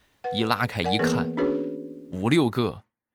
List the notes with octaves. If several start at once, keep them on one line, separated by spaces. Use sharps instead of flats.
B4 F#5
A#4 D5 F#5 G#5
E3 A#3 B3 G#4 A#4 B4
C#4 D4 F#4 G#4 B4 C#5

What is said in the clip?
一拉开一看，五六个